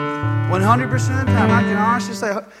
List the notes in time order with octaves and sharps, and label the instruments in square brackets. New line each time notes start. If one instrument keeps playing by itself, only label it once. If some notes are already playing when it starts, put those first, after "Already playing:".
Already playing: [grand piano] D3
[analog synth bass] A2
A2
C3
A2
G2
[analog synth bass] G2 [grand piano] G3
[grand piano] A3
[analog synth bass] A2 [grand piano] G3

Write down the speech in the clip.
100% of the time. I can honestly say,